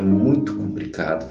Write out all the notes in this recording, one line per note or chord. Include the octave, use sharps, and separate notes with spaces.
G#3 D#4
G#2
G#1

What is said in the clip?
muito complicado